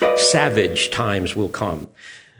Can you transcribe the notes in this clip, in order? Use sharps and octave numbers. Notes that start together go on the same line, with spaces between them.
F#4 B4 D5 D#5 F5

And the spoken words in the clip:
Savage times will come.